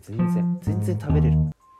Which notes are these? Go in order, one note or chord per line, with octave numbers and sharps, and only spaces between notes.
F3
G#2
D#2